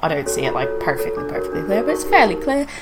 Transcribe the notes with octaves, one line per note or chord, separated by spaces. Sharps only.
C#4
F#4 A4 C#5
F4
A4 C#5
F4
A4 C#5
D4 D6
F#4 A#4 C#5
D4
F#4 A#4 C#5
D#4 C#6
G4 A#4
D#4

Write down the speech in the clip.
I don't see it like perfectly, perfectly clear, but it's fairly clear.